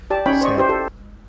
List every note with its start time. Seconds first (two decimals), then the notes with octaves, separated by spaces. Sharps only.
0.10 G4 D5 A5
0.26 C#4 D#4 C#5 G5 B5
0.41 C5 D5 D#5 C#6
0.57 E4 G4 C5
0.69 G4 A4